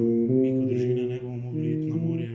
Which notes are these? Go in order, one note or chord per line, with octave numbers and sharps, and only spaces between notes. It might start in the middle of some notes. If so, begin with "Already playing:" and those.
Already playing: A#2
C3
B2
D#3
E3